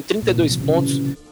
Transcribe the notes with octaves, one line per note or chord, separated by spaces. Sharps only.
A#2
C3
E3
F#3
C#3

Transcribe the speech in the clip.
32 pontos.